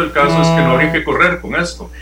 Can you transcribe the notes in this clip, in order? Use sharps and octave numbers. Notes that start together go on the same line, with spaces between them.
E3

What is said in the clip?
del caso es que no habría que correr con esto.